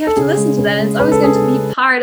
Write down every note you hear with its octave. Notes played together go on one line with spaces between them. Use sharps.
A4
C#3 G#4
G#3
C#3
G#3
C#3 B4
A4
G#3 G#4
A4
C#3